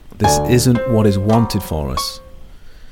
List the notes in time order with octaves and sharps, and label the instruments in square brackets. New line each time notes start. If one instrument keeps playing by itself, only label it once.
[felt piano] D2 D5 [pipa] G#5
[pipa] C4 [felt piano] C5
[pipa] F#3 G3
C#6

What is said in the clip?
This isn't what is wanted for us.